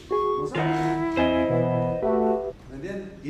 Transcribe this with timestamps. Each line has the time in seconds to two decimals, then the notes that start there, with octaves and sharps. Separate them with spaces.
0.11 F#4 G#4 C#6
0.55 D#3 E4 F4 A#4 F#5
1.17 E2 C4 C5 D#5 G#5
1.49 B2 E3 B3
2.02 A3 F#4 G4 B4 E5